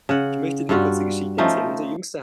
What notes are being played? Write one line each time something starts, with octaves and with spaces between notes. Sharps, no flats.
C#3 F#5
G2 G3 F4 F#4
F3 A3 C#4 D#4